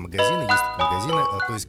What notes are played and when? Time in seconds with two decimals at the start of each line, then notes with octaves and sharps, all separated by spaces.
0.19 B4 D#5 B5
0.49 F#5 B5 D#6 F#6
0.79 C#5 G#5 B5 D#6
1.09 B4 G#5 C#6
1.40 F#5 C#6 F#6